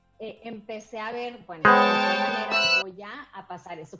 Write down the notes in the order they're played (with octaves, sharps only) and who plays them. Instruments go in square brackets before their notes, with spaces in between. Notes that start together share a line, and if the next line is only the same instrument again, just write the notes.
[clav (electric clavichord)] G#3 [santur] B3 C5 [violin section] C#5 G5 A5
[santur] E5 [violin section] E6 F#6